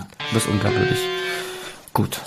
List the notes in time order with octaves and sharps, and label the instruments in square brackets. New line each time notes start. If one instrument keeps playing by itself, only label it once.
[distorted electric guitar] D3
[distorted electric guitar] F4 C5 [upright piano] F#4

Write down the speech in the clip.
wirst unglaubwürdig. Gut.